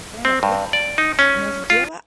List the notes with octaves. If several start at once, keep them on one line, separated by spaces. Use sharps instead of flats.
C4
G2
D5
D#4
C#4
F4